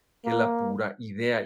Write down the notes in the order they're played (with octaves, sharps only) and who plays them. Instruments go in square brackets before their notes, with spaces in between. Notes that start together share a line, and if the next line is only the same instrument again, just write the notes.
[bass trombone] A#3